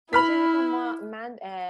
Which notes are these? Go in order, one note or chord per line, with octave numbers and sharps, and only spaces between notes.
E4 B5 F6 B6